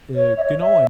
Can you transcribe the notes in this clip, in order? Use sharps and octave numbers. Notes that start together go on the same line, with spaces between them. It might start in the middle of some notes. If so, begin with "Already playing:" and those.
C#5
E5
C#5
E5